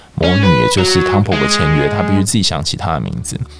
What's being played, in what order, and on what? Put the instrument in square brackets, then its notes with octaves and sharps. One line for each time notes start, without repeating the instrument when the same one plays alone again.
[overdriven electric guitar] C#4
B4
F#3
G#3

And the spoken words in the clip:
魔女，也就是汤婆婆签约，他必须自己想起他的名字。